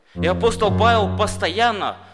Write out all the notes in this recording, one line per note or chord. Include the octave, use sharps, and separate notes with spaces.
F2
F#2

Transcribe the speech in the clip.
И апостол Павел постоянно